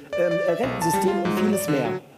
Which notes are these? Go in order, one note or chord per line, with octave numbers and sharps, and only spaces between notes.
D5
D5
E5
B1
A5
G3
F4
G#2
F#3
D5
D3
F#3